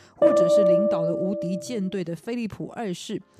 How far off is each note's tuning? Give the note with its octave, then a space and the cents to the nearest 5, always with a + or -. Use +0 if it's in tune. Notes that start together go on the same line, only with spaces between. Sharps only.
E4 +0 D5 +10